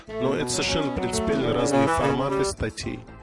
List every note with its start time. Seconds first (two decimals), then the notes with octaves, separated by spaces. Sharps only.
0.09 A3
0.23 B2
0.38 B2
0.53 F#3
0.68 C#4
0.82 B2
0.98 F#3
1.12 A3
1.27 E2
1.42 D3
1.56 C#3
1.71 C#3
1.86 E3
2.01 C#3
2.16 C#3
2.30 G3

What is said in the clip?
но это совершенно принципиально разные форматы статей,